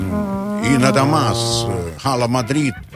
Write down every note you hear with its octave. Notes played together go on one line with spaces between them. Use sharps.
G#3
G3
G#3
A#3
G#3
A#2